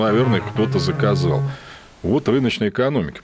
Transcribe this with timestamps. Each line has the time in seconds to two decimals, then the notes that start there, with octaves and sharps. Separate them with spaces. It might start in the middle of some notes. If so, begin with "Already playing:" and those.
0.08 C3
0.19 C3
0.24 A#2
0.39 G#2
0.55 C3
0.71 C#3
0.90 D#3
0.96 C#3